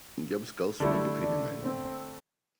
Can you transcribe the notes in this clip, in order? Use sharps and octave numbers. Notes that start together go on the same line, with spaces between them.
D3 G3 A3 E4
D4
C4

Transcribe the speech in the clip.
я бы сказал, сугубо криминальная.